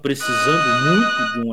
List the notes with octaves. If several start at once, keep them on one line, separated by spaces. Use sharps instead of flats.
D#5 F#6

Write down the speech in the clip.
precisando muito de um